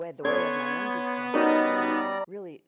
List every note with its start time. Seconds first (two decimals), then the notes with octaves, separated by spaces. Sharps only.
0.25 B3 C#4 A4 C#5 D5 C6 G#6
1.34 G3 C#4 D#4 F#4 A#4 D5 D#5 A#5